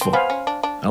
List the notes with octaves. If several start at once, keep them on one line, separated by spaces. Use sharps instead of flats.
C4
B3 C5 F5 G#5 B5
C#4
D4
D4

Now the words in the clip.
full a